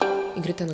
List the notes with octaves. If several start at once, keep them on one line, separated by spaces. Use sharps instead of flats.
G3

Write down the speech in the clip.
игрите на